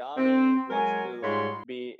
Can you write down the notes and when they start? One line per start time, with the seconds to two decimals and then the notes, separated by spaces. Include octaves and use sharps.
0.18 C4
0.70 F#3 G#3 A#4 C#5 G#5
1.22 G#2 G3 F4 C#5 B5 C6